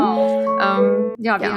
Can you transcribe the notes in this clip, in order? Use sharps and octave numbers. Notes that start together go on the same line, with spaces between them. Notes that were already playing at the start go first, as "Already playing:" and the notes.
Already playing: A3 G#5
C#5
C#6
B4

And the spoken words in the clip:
Genau. Ähm, ja, wir ja.